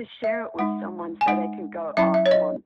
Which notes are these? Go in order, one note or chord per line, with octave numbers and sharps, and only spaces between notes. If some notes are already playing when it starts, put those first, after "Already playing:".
E5
G#3 D#4 F#5
G#5
G#3 D#4 F#5
F#3 C#4 E4 E5
E5
C#5
D#5